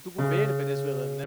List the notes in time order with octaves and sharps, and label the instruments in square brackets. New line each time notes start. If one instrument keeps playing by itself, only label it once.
[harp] C#3